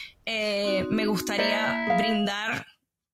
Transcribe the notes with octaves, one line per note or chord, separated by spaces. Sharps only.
C4 D#4 F#4
A#3 E4 C5 D5 D#5
G#4 F5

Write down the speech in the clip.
eh, me gustaría brindar